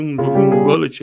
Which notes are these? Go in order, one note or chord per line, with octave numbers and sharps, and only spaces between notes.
C#3 F4
G3 G4
G#4